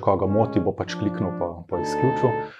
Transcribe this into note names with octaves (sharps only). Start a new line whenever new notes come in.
D2 G#3 C#4
F3 D4
D2 D3 D#4 A4